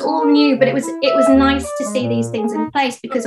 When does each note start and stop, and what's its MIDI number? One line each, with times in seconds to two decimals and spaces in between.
0.02 0.18 61
0.18 0.31 70
0.35 0.49 69
0.56 0.72 49
0.82 0.97 64
1.05 1.31 76
1.33 1.57 39
1.64 1.85 74
1.85 2.01 56
2.02 2.30 46
2.37 2.52 68
2.54 2.63 63